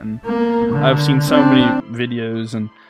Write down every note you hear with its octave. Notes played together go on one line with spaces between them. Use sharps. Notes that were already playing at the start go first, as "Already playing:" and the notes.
A#3
D3
C4 D4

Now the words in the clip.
And I've seen so many videos and